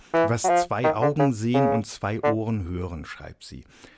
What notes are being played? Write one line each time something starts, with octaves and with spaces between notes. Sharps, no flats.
E3
F#3
F3
D#3
D3
C#3
C#3
D3